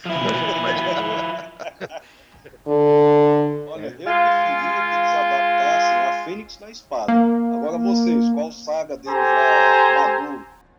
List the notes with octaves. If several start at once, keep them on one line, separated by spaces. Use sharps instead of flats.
F3 E4
D3
G#3 F4
A#3
G4 A4 C5 G#5 A#5